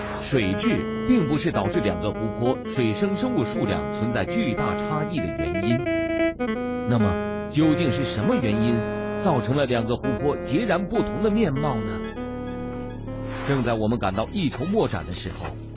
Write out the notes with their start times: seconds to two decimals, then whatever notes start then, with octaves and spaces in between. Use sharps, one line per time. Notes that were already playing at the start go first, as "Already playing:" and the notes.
Already playing: G#3
0.32 F3
0.42 G#3
0.53 G#3
0.63 A3
0.70 G#3
0.77 A3
1.54 G#3
1.64 F3
1.74 G#3
2.14 G#3
2.45 C4
2.54 B3
2.65 A3
2.75 G#3
3.55 F3
3.66 G#3
4.27 F3
4.57 G#3
5.17 E4
5.28 E4
5.38 E4
5.46 F4
5.54 E4
5.63 F4
5.70 E4
5.78 F4
5.86 E4
6.09 E4
6.19 E4
6.40 B3
6.47 A3
6.55 B3
7.00 G#3
7.61 F3
8.22 G#3
8.31 B3
8.42 C4
8.52 G#3
9.74 B3
10.04 G#3
10.19 F3
10.95 G#3
11.56 A3
12.17 B3
13.07 C4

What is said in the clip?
水质并不是导致两个湖泊水生生物数量存在巨大差异的原因。那么，究竟是什么原因造成了两个湖泊截然不同的面貌呢？正在我们感到一筹莫展的时候，